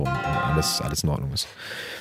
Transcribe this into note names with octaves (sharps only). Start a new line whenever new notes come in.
F4
G3
C4
F3